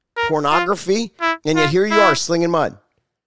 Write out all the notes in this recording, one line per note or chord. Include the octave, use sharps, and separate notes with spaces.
A#4
F4
E4
F4
E4